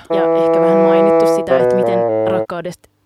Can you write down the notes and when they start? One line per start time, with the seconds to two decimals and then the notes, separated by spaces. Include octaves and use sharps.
0.10 E3
1.50 C3
1.59 B2
1.83 A#2
2.09 A2